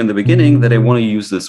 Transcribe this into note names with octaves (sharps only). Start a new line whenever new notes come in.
B2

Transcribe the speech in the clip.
in the beginning that I want to use this